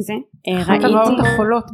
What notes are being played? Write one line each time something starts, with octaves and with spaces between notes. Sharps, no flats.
G#3 D4 G#4
A#3 B3
C2 A#3 A6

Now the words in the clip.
זה. אה, אחת הרעות החולות